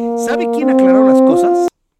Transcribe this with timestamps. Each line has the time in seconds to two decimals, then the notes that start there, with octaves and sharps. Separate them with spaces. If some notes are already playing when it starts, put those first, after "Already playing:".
Already playing: A#3
0.61 C4
1.32 F4